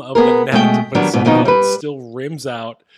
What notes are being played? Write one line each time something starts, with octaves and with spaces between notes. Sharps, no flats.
B3 G#4 A#4
B2 G#3 A3 G5
D#3 F#3 G3 B3 D4
G#2 B2
F2 B2 B3 D#4
G3 B4